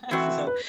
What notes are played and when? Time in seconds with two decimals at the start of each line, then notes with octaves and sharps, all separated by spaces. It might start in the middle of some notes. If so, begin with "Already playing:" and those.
0.11 E3 A3 C4 F#4
0.47 B4